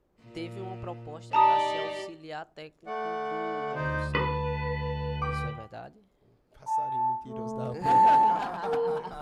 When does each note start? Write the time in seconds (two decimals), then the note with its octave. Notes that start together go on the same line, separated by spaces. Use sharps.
0.23 A#2
1.33 D#4 G4 D5 A5 A#5 D#6
2.86 A3 D5 F#5
3.75 D2 D#4 C5 D5
4.15 B4 A5
5.22 G5 D6
6.67 A5
7.26 A3
7.84 A5
8.63 A#4